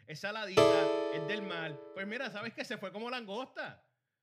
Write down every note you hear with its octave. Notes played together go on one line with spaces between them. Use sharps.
E4 G#4 A4 D5 A5